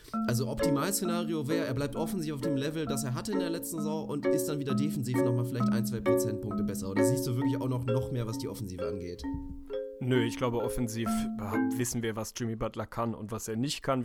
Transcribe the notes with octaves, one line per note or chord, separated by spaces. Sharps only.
A3
C#4 E4 A4 C#5
A3
C#4 E4 A4 C#5
A3
C#4 E4 A4 C#5
A3
C#4 E4 A4 C#5
G#3
C#4 F#4 C#5
G#3
C#4 F#4 C#5
G#3
C#4 F#4 C#5
G#3
C#4 F#4 C#5
C#4
G#4 C5
C#4
G#4 C5
C#4
G#4 C5
C#4
G#4 C5
A3
C4 E4 A4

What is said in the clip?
Also Optimalszenario wäre, er bleibt offensiv auf dem Level, das er hatte in der letzten Saison und ist dann wieder defensiv nochmal vielleicht ein, zwei Prozentpunkte besser. Oder siehst du wirklich auch noch, noch mehr, was die Offensive angeht? Nö, ich glaube, offensiv wissen wir, was Jimmy Butler kann und was er nicht kann.